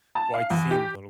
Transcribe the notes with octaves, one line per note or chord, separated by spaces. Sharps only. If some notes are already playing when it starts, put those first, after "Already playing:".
A5
F5
E2
G4